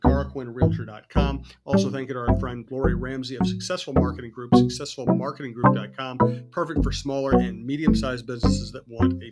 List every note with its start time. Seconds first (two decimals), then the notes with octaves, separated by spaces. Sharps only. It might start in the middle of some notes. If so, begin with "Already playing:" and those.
0.04 D2 C3 G3 B3 D4
0.61 A1 G2 E3
1.16 B1 A2 E3 G3
1.73 A2 G3 D4
2.28 A1 G2 F#3 C4 E4
2.84 G1 G2 E3
3.40 A1 A2 F#3
3.96 E2 D3 F#3 B3 E4
4.52 C2 B2 G3 B3 F#4
5.07 C3 F#3 A3 E4
5.64 C3 G3 D4 A4 C5
6.20 B2 A3 E4 B4
6.76 G1 F#2 D3
7.31 B1 B2 F#3 B3 F#4
7.87 G1 G2 E3 A3
8.43 G1 G2 D3 G3 C4
8.99 F#2 F#3 C4